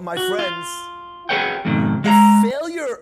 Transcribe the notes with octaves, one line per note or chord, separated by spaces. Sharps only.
F#4
F4
G#4 A#4 B4 C#5 F#5 G5
F2 G#2 B2 D#3
G#3 F5 A#5